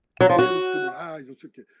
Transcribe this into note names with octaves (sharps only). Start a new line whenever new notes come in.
F#3
F3
F#4